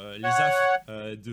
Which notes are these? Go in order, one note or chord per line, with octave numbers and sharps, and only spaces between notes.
C#5 F#5